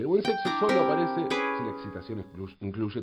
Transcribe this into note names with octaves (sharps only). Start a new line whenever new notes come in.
G5
D4 E4 A#5 D6
C4 G4 A#4
C#4 G#4 B4 D6